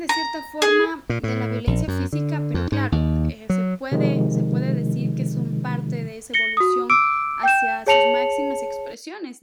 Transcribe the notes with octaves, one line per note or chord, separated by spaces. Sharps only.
A#5
G#4
A#2
A2
A#1
F#2
D3
F2
G#2
D#2
F#3
C3 D#3 F3 G#3
A#6 C#7 G7
F#4 D#6
D6 E6 D7
G5 G6 E7
G#4 C#5 A5 C#7 F7 F#7